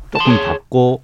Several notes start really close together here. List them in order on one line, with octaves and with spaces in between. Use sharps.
A5 C6 G#4 C#5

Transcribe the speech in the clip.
조금 받고